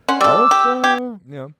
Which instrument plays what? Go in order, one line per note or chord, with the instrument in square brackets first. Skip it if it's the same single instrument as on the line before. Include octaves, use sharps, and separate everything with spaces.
[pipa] C#4 F#5 [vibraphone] C6
[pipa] G3 A4 [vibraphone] D6 [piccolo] E6
[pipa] G4
[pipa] G4 [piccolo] G#6